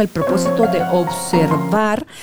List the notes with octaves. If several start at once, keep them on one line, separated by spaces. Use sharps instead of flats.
C#5
F3 C4 C5
C#5
F5
F#5
A#5
F3 A#3 C#4 A#5
C6